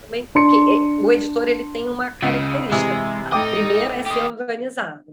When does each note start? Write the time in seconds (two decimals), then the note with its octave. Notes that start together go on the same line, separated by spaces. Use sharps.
0.35 D4 C6 C#7
2.22 C#2 C#3
2.72 C3 E3 G#3 E4
3.32 A2 D#4 D#5 G5 D6
4.07 G4 D#5